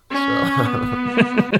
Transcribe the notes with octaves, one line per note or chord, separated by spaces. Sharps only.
C#4
B3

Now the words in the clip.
So